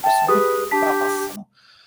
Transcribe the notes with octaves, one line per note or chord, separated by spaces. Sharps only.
E5 G5 A5
G4 G#4 B4 D#6
D4 G4 A5 B6